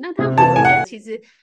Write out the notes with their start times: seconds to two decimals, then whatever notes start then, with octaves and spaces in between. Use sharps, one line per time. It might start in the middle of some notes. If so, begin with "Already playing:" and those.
0.19 C3
0.38 E3 A5
0.56 A2 G#5
0.65 F#5